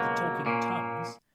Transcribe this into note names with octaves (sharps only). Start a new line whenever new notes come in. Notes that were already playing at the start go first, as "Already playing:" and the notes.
Already playing: C#2 B2 F#3 A#3
A#2 A#3 C#4